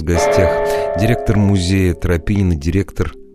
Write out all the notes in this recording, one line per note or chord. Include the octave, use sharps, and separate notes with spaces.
G#4 C#5 D5 E5 F5 A5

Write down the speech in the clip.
в гостях директор музея Тропинина, директор